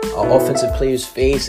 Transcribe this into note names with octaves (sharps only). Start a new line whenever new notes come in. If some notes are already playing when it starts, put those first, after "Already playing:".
Already playing: A4
B2 B3 E4
E5